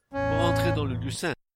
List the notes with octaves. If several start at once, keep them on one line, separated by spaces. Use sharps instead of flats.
A1 E2 C#4